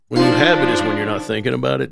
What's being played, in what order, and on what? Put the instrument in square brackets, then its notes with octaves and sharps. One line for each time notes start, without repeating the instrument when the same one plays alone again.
[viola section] F3 D4 [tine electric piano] D#4 [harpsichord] F4